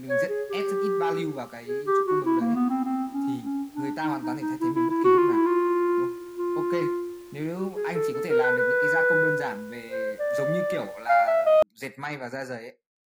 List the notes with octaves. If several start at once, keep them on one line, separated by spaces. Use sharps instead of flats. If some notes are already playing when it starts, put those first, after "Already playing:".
C#5
G#4
G4
G#4
G4
F#4
E4
A#3
B3
C4
C4
C#4
C#4
D4
D#4
D#4
D#4
E4
E4
E4
F#4
F4
E4
F4
F4
F#4
G#4
A4
A4
A#4
B4
B4
C5
D5
F5
E5
D#5